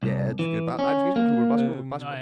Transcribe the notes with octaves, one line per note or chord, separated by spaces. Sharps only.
C2
E3
C#4
A#3